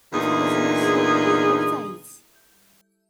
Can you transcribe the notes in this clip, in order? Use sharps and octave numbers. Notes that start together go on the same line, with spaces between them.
E2 A#2 D3 D#4 G#4